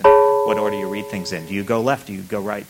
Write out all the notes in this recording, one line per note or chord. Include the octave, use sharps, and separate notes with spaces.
G#4 C#5 A5 B5